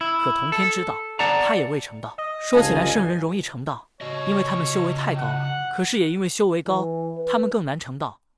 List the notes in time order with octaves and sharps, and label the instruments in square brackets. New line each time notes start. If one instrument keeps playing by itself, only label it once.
[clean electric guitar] E4
A4
D5 F#5 A5 A#5
[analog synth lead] D#5
[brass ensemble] G1 C#2 G#5 [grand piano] F4 F5 A5
[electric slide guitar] C#3 F#4 D#5 [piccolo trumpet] C#5
[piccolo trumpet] F#5
[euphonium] E3
B4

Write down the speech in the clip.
可童天知道，他也未成道。说起来，圣人容易成道，因为他们修为太高了。可是也因为修为高。他们更难成道，